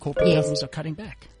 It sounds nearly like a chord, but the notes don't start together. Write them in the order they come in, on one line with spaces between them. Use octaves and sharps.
C5 D#5 A4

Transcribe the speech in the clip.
Corporate Yes. companies are cutting back.